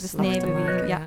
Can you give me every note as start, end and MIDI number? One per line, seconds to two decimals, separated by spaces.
0.22 0.84 47
0.22 0.65 59
0.22 0.84 73
0.68 0.94 71
0.68 0.94 75